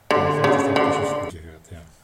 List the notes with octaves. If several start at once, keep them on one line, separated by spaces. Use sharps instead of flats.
D3
C#3
D3